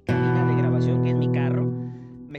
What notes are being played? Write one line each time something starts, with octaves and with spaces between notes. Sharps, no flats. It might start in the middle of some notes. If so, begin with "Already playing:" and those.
B2 E3